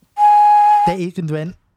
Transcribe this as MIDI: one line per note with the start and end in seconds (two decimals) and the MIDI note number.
0.18 0.85 80